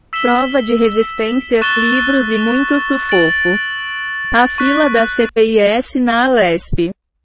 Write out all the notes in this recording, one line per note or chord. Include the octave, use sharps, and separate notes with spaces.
E6 B6 E7 G7
C#6 F#6 A6 E7 G7
A6 D7 F#7
C#6 F#6 B6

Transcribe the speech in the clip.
Prova de resistência, livros e muito sufoco. A fila da CPIS na Alesp.